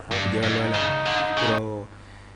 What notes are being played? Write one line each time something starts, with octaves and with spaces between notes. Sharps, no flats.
G2 D4
G#2
D#4
C#3
D3
C#3